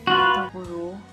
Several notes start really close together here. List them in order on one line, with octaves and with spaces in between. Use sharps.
F#4 F4 B4